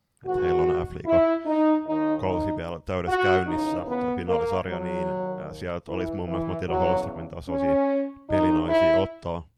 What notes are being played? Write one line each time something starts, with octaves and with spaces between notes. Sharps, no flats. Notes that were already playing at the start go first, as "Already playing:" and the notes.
G#2 D#3 F#4
E4
D#4
D#2 D#3 D#4
D#4
F#4
D#2 C#3 E3 D#4
B3
A#3
F#3
D#2 D#3
E3
E3
E2 C#3 E3 F#3
C#4
D#2 D#3 D#4
E4